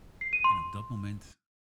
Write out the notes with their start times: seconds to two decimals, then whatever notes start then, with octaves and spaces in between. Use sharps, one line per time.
0.21 C7
0.33 D#7
0.44 C6